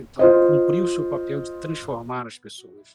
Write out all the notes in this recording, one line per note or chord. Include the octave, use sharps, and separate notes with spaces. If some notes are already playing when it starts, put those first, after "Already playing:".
F4 C5 D#5